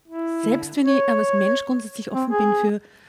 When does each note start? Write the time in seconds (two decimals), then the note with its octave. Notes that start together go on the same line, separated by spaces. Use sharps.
0.08 E4
0.85 C#5
2.14 C4
2.30 G#4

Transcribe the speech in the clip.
Selbst wenn ich aber als Mensch grundsätzlich offen bin für